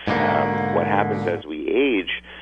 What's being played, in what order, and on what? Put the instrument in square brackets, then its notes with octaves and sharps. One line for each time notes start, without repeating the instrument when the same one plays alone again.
[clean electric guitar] G#2 B2 D3 A#3 B3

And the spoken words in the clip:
um, what happens as we age,